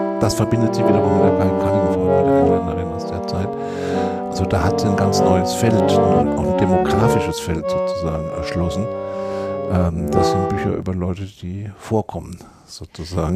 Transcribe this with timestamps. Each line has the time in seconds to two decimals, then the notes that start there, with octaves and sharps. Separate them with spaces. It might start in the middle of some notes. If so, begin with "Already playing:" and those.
Already playing: G3 E4
0.17 A#2
0.48 G3
0.79 C#3 E4
0.94 E4
1.00 D4
1.10 F#2
1.20 D4
1.41 G3
1.72 F#2
2.03 C#3 C#4
2.24 C#4
2.35 F#2 B3
2.45 A#3
2.66 E3
2.97 G3
3.27 C#3
3.59 F#2
3.89 G3 B3
4.21 F#2
4.52 D3 A#3
4.83 G2
5.14 F#3 B3
5.45 G2
5.76 D3 C#4
5.91 A#3
6.07 D2 B3
6.22 D4
6.38 F#3
6.54 C#4
6.69 D2 F#4
6.85 G4
7.00 D3 A#4
7.31 D2
7.62 F#3 C#5
7.94 D2
8.24 D3
8.55 G2
8.86 G3
9.18 G2
9.48 C#3
9.80 D2
10.10 E3 G4
10.42 D2